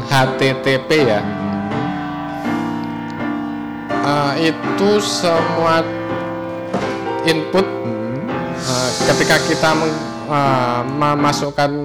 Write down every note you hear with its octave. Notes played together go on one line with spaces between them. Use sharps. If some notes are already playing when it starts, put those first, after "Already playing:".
Already playing: A#2 G3 C4 E4
A#2 G3 C4 E4
F2 D3 A3 E5 G5
F2 D3 A3
A2 E3 A#3 D4
A2 E3 A#3 D4
C2 A#2 G3 D4 D5 F5
C2 A#2 G3 D4
A2 F3 C4 A#4 D5
A2 F3 C4
A2 G3 C4 A4 C5
G4 A#4
G4
A2 G3 C4 F4 A4
E2 C3 F3 A3 C4
A4
E2 C3 F3 A3 C4 G4
A#2 A3 E4
A#2 A3 E4 F4
E2 C3 E3 A#3 D4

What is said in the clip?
HTTP ya, Hmm. Eh, itu semua input Hmm. eh, ketika kita meng- eh, memasukkan